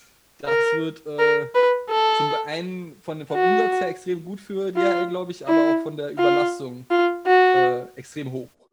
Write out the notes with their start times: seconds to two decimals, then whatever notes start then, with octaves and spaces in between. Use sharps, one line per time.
0.48 A#4
1.19 A#4
1.55 B4
1.91 A4
3.33 F#4
4.76 F4
5.48 E4
6.18 F4
6.91 F4
7.27 F#4